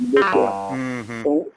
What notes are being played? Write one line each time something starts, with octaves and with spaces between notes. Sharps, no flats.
C4
G3
F#3
G2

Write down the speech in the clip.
do Belchior. uhum, Então,